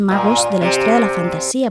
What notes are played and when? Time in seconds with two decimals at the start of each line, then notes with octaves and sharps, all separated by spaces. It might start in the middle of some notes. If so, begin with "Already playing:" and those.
0.11 A#2 D#5 G5
0.18 A#5
0.23 F5 G#5
0.36 D5 F5
0.49 D5
0.61 C3 D5